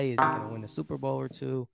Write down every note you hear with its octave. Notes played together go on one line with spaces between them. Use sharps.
C3 D#3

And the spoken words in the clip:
Is he going to win the Super Bowl or two?